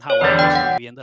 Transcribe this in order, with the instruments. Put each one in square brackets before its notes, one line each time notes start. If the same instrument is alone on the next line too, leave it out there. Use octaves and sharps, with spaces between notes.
[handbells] C#5
[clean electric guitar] E2 D3 G3 [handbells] B4
[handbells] G5
F#5